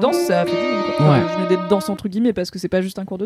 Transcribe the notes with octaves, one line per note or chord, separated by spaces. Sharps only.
D4 F4 D5
D#4